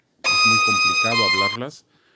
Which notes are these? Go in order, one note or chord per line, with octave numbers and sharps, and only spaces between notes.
D#6
C6